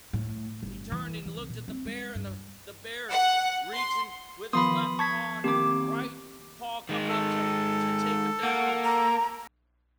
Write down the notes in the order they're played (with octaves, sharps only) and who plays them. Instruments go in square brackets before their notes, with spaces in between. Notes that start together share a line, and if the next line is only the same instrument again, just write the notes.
[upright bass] A2
G1
E3
E3
C2
A#2
C4
G#3
G2
[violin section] F#5
C6
[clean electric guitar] D#3 F5 C6 [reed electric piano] F3 B3 [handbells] B5 D#6
[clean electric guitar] A5 [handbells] C#6 G#6 B6
[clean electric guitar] D#3 A#3 C4 [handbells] G4 D6
[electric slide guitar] D#3 G#3
[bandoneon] A4
[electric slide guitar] A#3 [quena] F#5
[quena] A#5